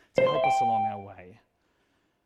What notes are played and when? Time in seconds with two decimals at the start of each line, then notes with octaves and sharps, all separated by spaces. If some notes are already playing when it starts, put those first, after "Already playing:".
0.18 C5
0.27 C6
0.35 E5
0.44 G5